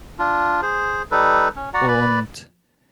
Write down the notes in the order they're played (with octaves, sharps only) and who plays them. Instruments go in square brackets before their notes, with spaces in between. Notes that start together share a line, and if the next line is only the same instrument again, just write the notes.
[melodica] D4 F4
G#4 C5
G3 D#4 A4 B4
C#4
F#4 D5 F#5 A#5
B4 D5 B5